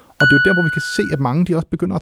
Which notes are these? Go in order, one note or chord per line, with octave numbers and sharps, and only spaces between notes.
F#6